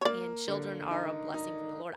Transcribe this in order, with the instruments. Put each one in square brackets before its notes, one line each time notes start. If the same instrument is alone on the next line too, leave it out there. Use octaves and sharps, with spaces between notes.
[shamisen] C#5
[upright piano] A#3 [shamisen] D5
[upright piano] D3
D#4
D#4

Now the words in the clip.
And children are a blessing from the Lord.